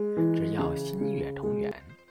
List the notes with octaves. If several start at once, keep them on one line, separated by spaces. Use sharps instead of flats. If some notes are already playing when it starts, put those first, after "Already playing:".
Already playing: G#3
E3
C#3
C#3
G#3